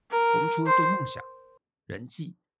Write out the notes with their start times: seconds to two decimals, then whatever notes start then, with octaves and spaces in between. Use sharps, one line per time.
0.11 A#4
0.66 C5